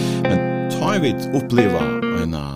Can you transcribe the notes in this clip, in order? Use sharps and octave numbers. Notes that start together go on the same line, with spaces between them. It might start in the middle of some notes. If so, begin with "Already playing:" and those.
Already playing: C3 F3 G#3
C4
B3
A#3
A#3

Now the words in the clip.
men tar vi uppleva en